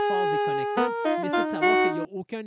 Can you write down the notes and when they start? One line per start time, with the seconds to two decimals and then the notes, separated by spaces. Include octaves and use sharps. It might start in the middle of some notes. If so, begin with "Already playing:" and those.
Already playing: G#4
0.77 B3 A#4
1.05 D#4 F4
1.23 D4
1.33 D#4 F4
1.62 F#4